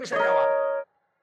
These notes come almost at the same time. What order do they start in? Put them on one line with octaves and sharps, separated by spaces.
C#5 D#5 A#4